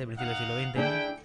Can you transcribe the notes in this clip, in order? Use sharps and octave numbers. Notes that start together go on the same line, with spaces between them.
D#4 F5 F#5
D4 E4 G#4 G5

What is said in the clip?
principio del siglo XX.